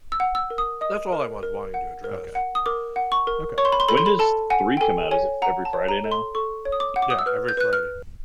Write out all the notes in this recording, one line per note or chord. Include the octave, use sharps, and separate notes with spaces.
E6
F#5
E6
A#4
D#6
D#5 D#6
A#4
A#4
F#5
A#4
F#5
D#6
A#4 D6
F#5
C#6
A#4
C#5 C#6
C6
B5
C6
A4 B5
C6
B5
A4 A5
F#5 G#5
G5
A4 G#5
C#5 G#5
F#5 A#5
A5
C#5
A#5
A4
C6
A4 C#6
C#5
D#6
D6
F#5
D6
D#6
E6
B4 F6
G6
B4 F#6
F6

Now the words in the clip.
That's all I was wanting to address. Okay. Okay. When does three come out? Is it every Friday now? Yeah, every Friday.